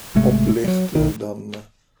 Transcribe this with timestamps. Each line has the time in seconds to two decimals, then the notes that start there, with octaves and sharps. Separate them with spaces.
0.15 G#1 C3 G#3 A3
0.64 F#3 G3
0.95 B1 D#3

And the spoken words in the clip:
oplichten, dan, eh,